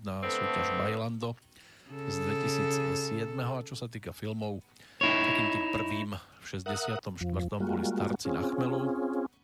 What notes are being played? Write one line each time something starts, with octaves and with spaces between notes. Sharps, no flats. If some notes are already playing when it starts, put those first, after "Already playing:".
D3 A3 B3 C4
C#3 A4
D#4 E4 C#5
A#4 E5 F#5 D#6 F#6
F2 F3
G3 G#3 A#3 F4 F#4
C4 C#4 F4 G#4